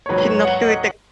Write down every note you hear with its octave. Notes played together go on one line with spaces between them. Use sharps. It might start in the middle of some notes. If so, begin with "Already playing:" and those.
C#5
G#2 D#3 F#3 B4
C#5
F#5
D#5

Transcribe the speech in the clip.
синнерлуи так